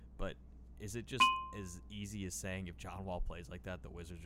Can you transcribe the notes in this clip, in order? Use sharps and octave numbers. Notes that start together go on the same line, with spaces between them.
C6 D#7 F#7